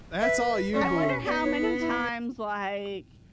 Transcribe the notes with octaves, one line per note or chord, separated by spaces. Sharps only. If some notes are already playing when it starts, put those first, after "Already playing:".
B4 E5
E5
C#4 D5
E5
B3 D5
C#5
A4
E4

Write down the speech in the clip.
That's all you, I boo. wonder how many times, like,